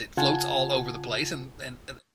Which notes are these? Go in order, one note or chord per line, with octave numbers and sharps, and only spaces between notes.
C#3 F4 F#5 G#5 A5 G#6